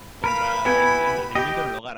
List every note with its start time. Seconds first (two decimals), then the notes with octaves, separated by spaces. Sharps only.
0.24 A#4 B4 F5 B5
0.65 B3 E4 G4 G#5
1.35 G4 D#5 G5